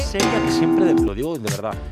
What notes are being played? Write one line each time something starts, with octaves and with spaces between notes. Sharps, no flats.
E2 C3